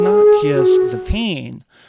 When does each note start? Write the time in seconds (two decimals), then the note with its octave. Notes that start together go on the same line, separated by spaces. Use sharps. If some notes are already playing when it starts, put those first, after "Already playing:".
Already playing: G#4
0.54 F#4